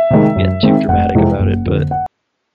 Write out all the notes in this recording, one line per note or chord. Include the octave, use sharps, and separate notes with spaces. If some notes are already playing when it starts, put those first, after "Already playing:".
Already playing: E5
C3 D#3 G#3
F#2
D#3 G#3 C4
F1 F#5
F2 C3 E3 G#3
F#1
F2 D3
F#5